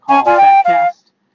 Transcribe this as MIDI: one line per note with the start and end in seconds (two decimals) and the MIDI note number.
0.08 0.19 61
0.08 0.19 80
0.08 0.19 85
0.25 0.37 65
0.25 0.37 74
0.25 0.37 80
0.38 0.61 79
0.64 0.87 77